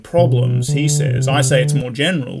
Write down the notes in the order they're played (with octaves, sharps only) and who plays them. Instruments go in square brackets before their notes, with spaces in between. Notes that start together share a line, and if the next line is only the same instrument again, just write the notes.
[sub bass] B2
D3
B2
C3
D3
C3
D3